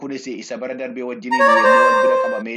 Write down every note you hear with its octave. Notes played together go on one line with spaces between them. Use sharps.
A#5
C#5
D5
A#5
C5